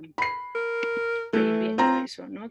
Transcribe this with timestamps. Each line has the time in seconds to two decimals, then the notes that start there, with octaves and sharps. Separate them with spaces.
0.18 B5 C7
0.55 A#4
1.33 E3 A3
1.78 C4 F4 A#5